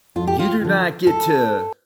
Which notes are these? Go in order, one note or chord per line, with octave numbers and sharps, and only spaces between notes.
F2 F4
G4
F4
D3 F3
A4